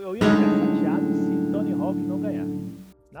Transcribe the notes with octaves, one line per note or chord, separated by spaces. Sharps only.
F#2 A2 D3 G3 G#3 D#4